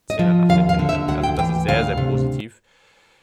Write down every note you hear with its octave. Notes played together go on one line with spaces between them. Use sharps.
D#5
F3
D#2 F5
F5
D3
E5
D2 F#5
G5
E3 G5
D2 F5
C3